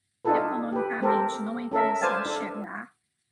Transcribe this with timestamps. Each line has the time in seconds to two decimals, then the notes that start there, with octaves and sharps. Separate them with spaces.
0.25 D4 D#4 F4 G#4 A4 B4
0.72 G4 B4
1.02 B3 C4 G4 A4 A#4 C5
1.71 C#4 A4 A#4 E5
2.01 B4 C5 D5 F5 G#5 A5
2.26 D4 A4